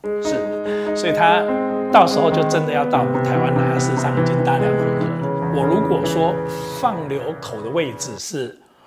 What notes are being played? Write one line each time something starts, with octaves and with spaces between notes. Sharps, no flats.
G#3
D#4
G#3
G#3
D#4
D#4
G#3
C4
G#3
C4
G#3
D#3
B3
B3
C3
C3
E3
C3
B3
C3
E3
E3
G#3
E3
E3
C#3
E2
C#3
E3
E3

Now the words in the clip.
是，所以它。到时候就真的要到我们台湾来，它事实上已经大量混合了。我如果说放流口的位置是